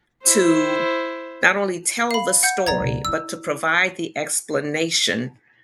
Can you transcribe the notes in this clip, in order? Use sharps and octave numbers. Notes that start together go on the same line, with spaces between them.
E4 C5
F5 B5
F#5 G6
D#3 F#3 D5 A#5 G#6
C#2 B2
D#4 E4 E6